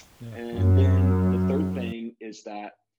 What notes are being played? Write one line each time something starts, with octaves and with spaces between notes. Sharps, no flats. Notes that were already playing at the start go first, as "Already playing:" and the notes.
F#2